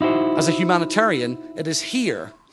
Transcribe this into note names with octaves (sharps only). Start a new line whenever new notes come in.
D#4 E4 F#4 C5